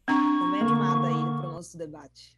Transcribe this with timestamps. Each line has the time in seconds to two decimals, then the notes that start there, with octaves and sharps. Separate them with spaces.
0.08 C4 D4 A#5 C#6
0.61 D3 A#3